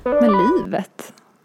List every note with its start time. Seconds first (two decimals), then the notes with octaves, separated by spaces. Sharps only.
0.06 B3
0.12 D4
0.29 D5
0.34 B4